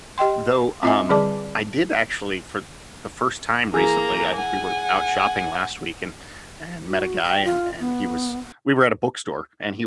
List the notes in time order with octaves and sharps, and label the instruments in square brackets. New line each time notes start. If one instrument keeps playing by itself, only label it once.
[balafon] G4 D#5 G5 C6
C4 F4 D#5 E5 G#5
D3 G3 G#4 D5 A5 D6
[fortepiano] E3 G#4 [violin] A#3 A#5
[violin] F#5 G#5
[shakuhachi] F#4
G5
F4
B3